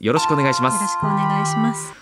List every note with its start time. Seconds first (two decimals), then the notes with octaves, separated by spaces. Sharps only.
0.17 F4 A5
1.02 D#3 G4 B5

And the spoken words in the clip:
よろしくお願いします。よろしくお願いします。